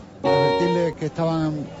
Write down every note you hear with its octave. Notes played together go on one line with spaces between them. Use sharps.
C#4 F#4 A#4